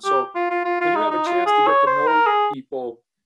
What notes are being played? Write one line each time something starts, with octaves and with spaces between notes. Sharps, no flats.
G4
F4
F4
F4
F4
D#4
D#4
F4
G#4
C#5
C5
A#4
G#4